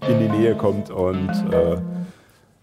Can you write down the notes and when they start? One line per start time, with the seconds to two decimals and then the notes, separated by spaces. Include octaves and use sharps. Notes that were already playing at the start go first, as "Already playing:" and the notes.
0.02 D3 A3 C5 D#5
0.30 G#3 C6
1.14 D3 G3
1.29 F3 G#3
1.52 A#4 B4 D#5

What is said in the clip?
in die Nähe kommt. Und äh,